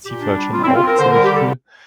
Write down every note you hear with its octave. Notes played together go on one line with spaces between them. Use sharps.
A#2 G4
D4
G3
C4 F4
E4
C4
F4
C4 A#4
D3 C5
A#4
G3
G4
D3 A4